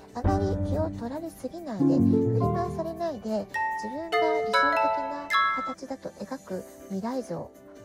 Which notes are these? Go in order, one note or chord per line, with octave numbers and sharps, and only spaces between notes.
F1 G2 A#2 D4
D3 C#4 D#4 F4
G#2 F#3 A#3
F4 A4
A#2
D#2 D#3 G3 G4 F5 C6
C#6
A5 A#6
A4 F5 D#6 A6 C7
C#5 B5 E6 F#6 G#6 C#7
E5 A5
C#6 E6 G#6 A6 C7